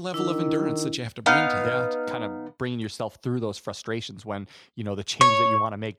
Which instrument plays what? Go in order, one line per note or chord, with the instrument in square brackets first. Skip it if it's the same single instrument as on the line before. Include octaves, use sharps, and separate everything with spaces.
[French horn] D#3 [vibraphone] D4 E4
[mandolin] B3 D#4 F5
[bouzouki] C#5 [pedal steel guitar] C#6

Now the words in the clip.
level of endurance that you have to bring to that. kind of bringing yourself through those frustrations when you know the change that you want to make